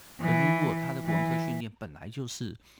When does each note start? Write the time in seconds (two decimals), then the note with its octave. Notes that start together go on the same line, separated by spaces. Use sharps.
0.22 E3
1.05 E3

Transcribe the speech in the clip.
可如果他的国文科训练本来就是